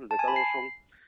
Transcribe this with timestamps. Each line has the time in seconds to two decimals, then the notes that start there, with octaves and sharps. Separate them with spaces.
0.11 A5
0.19 G#5
0.28 B5
0.36 C7